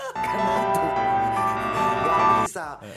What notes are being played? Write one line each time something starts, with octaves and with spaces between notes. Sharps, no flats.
B1 A5
B5
G3 E5 A5
G3 G5 B5
B1
A2 G5 B5
B1
G3 A5 D6
B1
G3 A5 D6
B1
D6
B5
A2 A5 D6